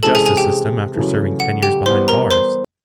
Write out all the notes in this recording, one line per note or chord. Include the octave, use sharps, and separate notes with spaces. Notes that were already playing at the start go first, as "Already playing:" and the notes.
C3 E3 G#3 C#4 A4 A5
G#4 G#5
G#4 G#5
G4 G5
F#2 C#3 E3 A3
F#5
G4 G5
E3 G3 B3 C5 C6
A#4 A#5
C5 C6